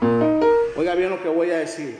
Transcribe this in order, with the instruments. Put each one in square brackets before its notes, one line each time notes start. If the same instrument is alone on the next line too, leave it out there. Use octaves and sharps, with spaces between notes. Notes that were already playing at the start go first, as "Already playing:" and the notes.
[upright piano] A#2
D#4
A#4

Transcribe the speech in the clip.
Oiga bien lo que voy a decir.